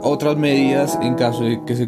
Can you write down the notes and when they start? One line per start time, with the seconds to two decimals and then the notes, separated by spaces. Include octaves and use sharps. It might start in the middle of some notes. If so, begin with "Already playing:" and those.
Already playing: E3 G#3
0.47 D#3 F#3
0.85 C#3 E3
1.23 B2 D#3